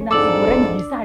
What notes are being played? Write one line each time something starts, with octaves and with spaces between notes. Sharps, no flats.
F2 G#2 A4 D5 D6 E6 F#7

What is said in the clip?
nasi goreng bisa